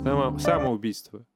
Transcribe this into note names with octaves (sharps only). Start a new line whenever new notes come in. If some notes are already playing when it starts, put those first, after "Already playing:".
Already playing: D2 G3 C4
D5